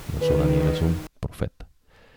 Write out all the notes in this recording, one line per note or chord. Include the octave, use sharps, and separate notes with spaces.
D3 D#3 G#4 B4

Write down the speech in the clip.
¿no? Daniel es un profeta.